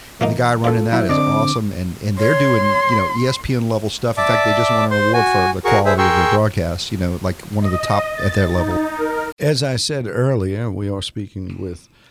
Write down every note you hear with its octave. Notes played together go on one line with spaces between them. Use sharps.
B2 E3 A3 A#3 D#4
A1 A#2 F4 A4
F#3 E4 E5
D3 C4 D5 D#5 D6
C#5 C6
D5 E5 A5 D6
C5 C6
F#4 G#5
F#4 G#4 A#4 C#6
G#4 C5 E5
G#4 A#4 G5 C6 C#6 E6
D#5
A6
D#4
A#4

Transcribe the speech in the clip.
and the guy running that is awesome, and and they're doing you know ESPN level stuff. In fact, they just won an award for the quality of their broadcast. You know, like one of the top at that level. As I said earlier, we are speaking with